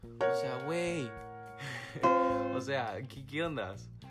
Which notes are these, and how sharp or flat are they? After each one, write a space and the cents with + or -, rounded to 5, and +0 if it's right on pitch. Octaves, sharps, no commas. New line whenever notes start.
A#4 +5 C#5 +0 F#5 +0
C4 +30 F4 +0 C5 -40